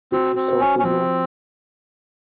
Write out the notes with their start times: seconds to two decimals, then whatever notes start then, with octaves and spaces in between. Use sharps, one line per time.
0.12 C4 F#4
0.36 C4
0.48 C5
0.60 C#4
0.79 C#4
0.84 F3 C4